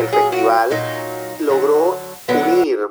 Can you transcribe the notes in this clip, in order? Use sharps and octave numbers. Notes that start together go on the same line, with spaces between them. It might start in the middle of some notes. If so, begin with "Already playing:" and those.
Already playing: A#2 F#3
G#4
F#4
A#2 F#3 D#4
D3 F#3
D3 F#3 B3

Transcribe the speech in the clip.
el festival logró unir